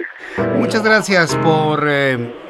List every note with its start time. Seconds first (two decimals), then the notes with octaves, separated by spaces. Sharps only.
0.38 A#2 G3 B3 E4
1.29 C3 D#3 G#3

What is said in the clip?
Muchas gracias por eh,